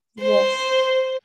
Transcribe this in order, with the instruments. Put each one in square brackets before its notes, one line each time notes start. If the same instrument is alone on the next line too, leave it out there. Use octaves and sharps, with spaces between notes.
[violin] C5